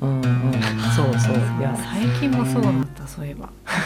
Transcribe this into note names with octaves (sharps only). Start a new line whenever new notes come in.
B2
A2
A#2
A#2
A2
A#2
B2
C3
C3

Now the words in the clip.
うんうん、そうそう。いや。最近もそうだったそういえば。